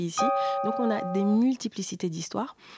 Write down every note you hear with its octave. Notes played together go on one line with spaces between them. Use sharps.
C#5 G5 D#6